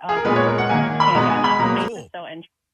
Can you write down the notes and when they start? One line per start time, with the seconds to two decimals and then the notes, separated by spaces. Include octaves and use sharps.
0.09 G#4
0.17 A#4
0.25 A#2 G#3 B3 B4
0.36 C#5
0.47 A#4
0.58 F#5
0.69 D#3 A#3 G#5
1.00 B5
1.15 B2 G#3 B3 A#5
1.30 G#5
1.44 B5
1.59 B2 F#3 A#3 A#5